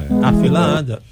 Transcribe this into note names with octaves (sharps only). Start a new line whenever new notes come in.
G#3 B3
E3 G#3
F3 A3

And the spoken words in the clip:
É. A fila anda.